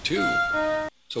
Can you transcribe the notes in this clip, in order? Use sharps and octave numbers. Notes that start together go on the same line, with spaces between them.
F5
D#4